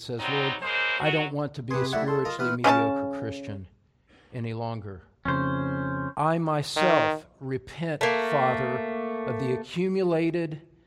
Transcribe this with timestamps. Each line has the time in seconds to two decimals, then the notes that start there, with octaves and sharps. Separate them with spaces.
0.18 F#3 G3 C4 D#4
0.61 C#3 G#3 A#3 C5
0.99 F#3 F#4
1.71 C3 G4 G#4 B4 C6
1.93 G3 A3 E4 E5 F#5
2.08 A4 C6
2.25 F4 A#4 D#5
2.39 E3 B3 B4 F6
2.64 C#3 C#4 E4 A5
5.25 F2 C#3 C#4 C5
6.77 D#3
8.01 A3 A#3